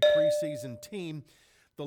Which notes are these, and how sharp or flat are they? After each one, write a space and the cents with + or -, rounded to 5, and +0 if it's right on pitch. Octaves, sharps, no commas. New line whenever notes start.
D5 +25